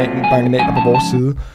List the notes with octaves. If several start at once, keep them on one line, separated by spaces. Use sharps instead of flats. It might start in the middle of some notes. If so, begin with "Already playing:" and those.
Already playing: A#2 F#3 A3 C4 F4
G#5
G#2 F3 C#4 G#5
A5
A5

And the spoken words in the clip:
marginaler på vores side.